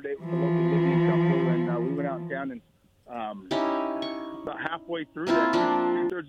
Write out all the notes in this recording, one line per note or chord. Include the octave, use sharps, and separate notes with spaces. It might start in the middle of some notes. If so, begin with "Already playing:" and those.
E3 F3
C#4 D#4 E4 G4
C#6
A#3 C4 E4 F4
F3 A#3 C4 D4